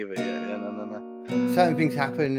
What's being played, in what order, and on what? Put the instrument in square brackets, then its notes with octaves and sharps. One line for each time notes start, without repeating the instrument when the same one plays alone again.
[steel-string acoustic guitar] A#3 D4 F#4 A#4 D#5
A#2 F#3 B3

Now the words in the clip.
of it yet. Yeah, no, no, no. certain things happen